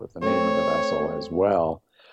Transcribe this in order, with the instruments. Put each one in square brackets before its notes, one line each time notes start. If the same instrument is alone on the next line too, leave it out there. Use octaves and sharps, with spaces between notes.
[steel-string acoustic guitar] A3 C4 [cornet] C#5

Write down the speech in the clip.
with the name of the vessel as well.